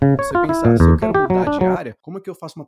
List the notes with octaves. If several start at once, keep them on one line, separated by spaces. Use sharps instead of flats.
C#3
C#5
F4
E4
A#2
E2
A3
G4
F#3
D4
F#3